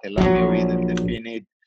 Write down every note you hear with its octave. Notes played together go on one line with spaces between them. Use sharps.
A#1 F#3